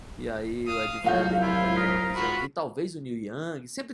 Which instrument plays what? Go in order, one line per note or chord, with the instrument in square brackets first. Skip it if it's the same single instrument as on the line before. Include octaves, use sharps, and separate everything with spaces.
[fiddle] F5 D#6
[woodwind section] C2 F#3 [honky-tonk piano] F3 F5 G6 [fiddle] F#4
[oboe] E4 [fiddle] F4
[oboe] A#4 [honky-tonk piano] D#6 B6
[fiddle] F4 F#4 [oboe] B5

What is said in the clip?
e aí o Ed Vedder e companhia não quiseram vir, talvez o Neil Young, sempre